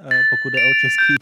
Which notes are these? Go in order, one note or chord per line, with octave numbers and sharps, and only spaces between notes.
A6
D7 F7
G6